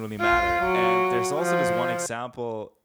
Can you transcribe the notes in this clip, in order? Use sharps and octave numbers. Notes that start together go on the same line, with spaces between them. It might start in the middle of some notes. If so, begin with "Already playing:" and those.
F4
F#3
F3